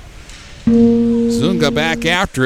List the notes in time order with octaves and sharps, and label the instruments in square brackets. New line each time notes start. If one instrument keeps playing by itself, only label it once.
[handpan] A#3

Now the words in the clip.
Zuzga back after